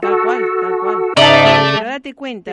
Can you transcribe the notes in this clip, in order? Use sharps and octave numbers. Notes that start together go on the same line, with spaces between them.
F#4 A4
G#2 C#3 D#4 D5 E5 A5
A3